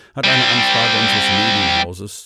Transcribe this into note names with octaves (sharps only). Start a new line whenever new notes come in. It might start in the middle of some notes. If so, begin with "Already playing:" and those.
G3 C4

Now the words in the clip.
hat eine Anfrage unseres Medienhauses